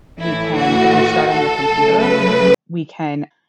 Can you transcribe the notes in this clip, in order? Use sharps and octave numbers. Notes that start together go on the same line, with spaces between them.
A2 E3 A3 E4
F#4
A4
C#3 F#3 A3
B4